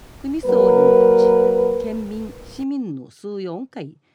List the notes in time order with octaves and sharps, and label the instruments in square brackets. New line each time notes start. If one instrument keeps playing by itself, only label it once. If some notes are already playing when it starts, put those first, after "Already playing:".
[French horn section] F#3 A#3 A#4 B4